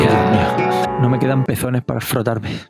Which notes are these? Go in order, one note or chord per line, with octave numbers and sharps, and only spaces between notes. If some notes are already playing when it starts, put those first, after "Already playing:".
Already playing: G2 B2 A3
F#3
C#4
F#3